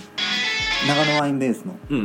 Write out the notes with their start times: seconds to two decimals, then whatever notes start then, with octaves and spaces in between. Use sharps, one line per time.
0.18 G#3 F#4
0.32 B3
0.44 A4
0.72 F4 C#5
0.84 C#4
1.02 D4